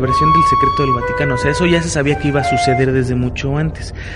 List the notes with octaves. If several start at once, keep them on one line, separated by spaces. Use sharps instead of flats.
C#6
B4
G5
F5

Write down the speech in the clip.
versión del secreto del Vaticano. O sea, eso ya se sabía que iba a suceder desde mucho antes.